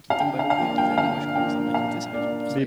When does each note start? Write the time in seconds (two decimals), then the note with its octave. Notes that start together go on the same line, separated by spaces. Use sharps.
0.10 F5
0.20 D3 G5
0.39 F5
0.50 F5
0.58 F3 A#3 D4 G5
0.78 G5
0.97 D3 F5
1.35 F3 A#3 D4 G5
1.74 A#2 F5
2.13 A#3 D4 D5